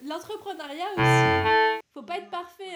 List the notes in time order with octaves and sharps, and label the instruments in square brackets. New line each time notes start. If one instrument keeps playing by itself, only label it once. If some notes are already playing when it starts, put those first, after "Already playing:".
[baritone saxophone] A2 [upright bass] C3 E3
[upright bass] F#2
[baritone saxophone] A3 [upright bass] E4